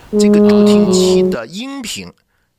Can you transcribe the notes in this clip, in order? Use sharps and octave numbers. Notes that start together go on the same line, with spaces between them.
G#3
F#3